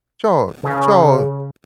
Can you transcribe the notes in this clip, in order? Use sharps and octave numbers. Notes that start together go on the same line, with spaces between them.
C#3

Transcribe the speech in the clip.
叫叫